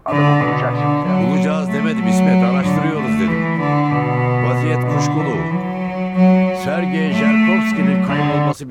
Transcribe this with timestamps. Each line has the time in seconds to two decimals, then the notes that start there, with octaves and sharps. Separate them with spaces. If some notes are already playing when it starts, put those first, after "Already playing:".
0.09 D3
0.41 B2
0.72 D3
1.04 F#3
1.68 A3
2.00 F#3
2.64 D3
2.96 A3
3.27 E3
3.60 D3
3.91 B2
4.87 D3
5.19 E3
5.51 F#3
6.15 F#3
6.46 F#3
7.10 A3
7.74 F#3
8.06 D3